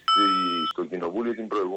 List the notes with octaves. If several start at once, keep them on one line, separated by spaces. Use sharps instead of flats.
E6